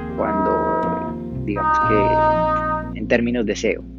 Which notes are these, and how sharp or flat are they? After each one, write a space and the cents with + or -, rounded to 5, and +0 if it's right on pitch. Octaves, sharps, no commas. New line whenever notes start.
D#4 +45
D#4 -10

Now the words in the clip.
cuando digamos que en términos de SEO,